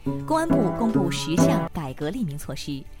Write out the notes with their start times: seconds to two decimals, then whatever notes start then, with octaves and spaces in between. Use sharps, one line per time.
0.06 C#3
0.50 E3 G3 C#4 E4
0.94 C#3
1.38 E3 G3 C#4 E4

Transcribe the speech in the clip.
公安部公布十项改革利民措施，